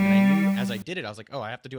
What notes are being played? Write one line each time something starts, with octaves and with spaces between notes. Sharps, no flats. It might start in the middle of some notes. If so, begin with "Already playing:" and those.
Already playing: G3